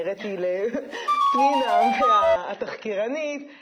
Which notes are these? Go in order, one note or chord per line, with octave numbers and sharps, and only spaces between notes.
D6
C#6
G#5
A#5
F5
G5
D#6
E5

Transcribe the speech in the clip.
הראיתי לפנינה, התחקירנית,